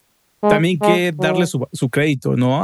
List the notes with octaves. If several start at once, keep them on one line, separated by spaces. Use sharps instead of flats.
G#3
G#3
F#3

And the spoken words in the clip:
también que darle su, su crédito, ¿no?